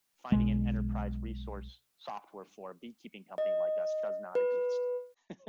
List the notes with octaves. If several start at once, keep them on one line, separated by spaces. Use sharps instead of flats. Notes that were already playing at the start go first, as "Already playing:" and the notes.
B1 G#3
D#5
B4